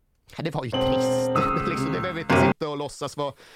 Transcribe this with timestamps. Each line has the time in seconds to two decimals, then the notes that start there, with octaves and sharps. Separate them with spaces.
0.73 E1 C4 F#7
1.35 C#2 D#6 E6
2.30 G1 F#2 C3 A#3 D#7